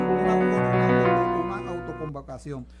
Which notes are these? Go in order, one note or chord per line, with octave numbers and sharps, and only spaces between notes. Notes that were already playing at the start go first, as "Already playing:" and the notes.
Already playing: D3 F#3 B3
F#4
F#3
B3
B2
F#3
B3
F4